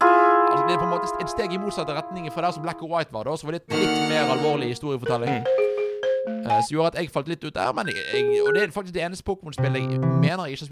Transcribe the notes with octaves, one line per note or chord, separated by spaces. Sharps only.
E4 F4 G#4
D3 D#3 A#3 F#4 F#5 F6 C#7
A#4
F#5
C5
G#4
G#4
C5
A3
G#5
G6
G#4
G#4
F#6
C3
E3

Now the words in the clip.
altså det er på en måte et steg i motsatt retning fra der som Black og White var, da, som var litt, litt mer alvorlig historiefortelling. Mm. Uh, som gjorde at jeg falt litt ut der. Men jeg, jeg, og det er faktisk det eneste Pokémon-spillet jeg mener jeg ikke har